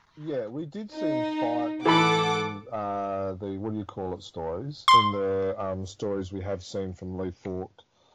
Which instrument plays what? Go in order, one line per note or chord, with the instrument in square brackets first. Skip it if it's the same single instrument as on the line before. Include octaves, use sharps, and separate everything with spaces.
[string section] D#4
[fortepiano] E3 B5 [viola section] A4 [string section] F#5 D6
[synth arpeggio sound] C6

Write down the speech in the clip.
Yeah, we did see him fight in uh, the what do you call it stories in the um, stories we have seen from Lee Falk